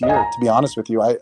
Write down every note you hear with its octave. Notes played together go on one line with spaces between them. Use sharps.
D#5
G#5
A#5